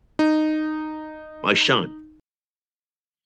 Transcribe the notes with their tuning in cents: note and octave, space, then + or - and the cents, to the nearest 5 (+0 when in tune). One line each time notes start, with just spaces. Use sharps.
D#4 -10